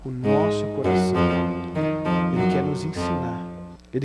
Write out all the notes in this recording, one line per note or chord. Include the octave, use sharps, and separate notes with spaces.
G#2 G#3
F#2 F#3
F2 F3
D#3
F2 F3
F#2 F#3
F2 F3